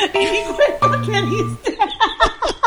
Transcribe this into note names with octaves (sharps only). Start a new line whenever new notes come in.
E5 A#5
A#2 D6